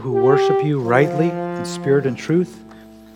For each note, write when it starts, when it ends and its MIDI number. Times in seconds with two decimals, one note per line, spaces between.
0.11 0.63 67
0.84 2.16 53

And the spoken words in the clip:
who worship you rightly in spirit and truth.